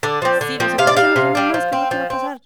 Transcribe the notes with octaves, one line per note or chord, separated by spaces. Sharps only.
D3 D5
F3 C4
D3
F3 C4
C3 F5
D5
G3 D4 F5
C3
G3 D4
F3
C4
F3
C4